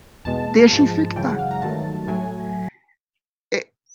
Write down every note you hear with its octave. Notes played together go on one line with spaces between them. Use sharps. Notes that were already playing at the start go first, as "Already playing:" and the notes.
E2 B2 G#3 A5
G#2 F3 G#3 A5
F#2 C#3 E3 G#3 G5
F#5
F5
A#5
G2 D#3 F#3 A3 A5
A2 F#3 A3 G#5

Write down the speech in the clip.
deixa infectar. É,